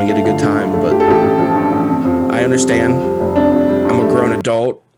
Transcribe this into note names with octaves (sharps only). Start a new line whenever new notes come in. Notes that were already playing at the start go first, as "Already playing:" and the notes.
Already playing: G2 F5
A3
G1
D3
G2
A3
G2 G4
A4
A1 G4
A1
F3
G2
A1
C3
F2
F2
G3
C3
F2
F2
G3
F1
C3 D4
F2
G3
G2
A3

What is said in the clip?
and get a good time. But I understand. I'm a grown adult.